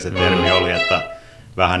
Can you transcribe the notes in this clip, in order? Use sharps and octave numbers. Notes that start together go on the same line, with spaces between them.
C4 F4 G#4 C#5
E5
E5